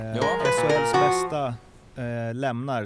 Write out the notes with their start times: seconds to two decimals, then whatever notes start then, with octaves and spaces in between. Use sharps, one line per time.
0.22 G#3 A#4
0.40 F3
0.45 B4
0.57 A#2
0.69 A#4
0.75 A#2
0.93 F3 F#4